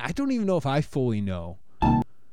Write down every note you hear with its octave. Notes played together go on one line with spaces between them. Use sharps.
C2 A#2 D#3 A5